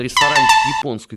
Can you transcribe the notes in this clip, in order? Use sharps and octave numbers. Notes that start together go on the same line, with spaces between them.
B5
A5
A5
A5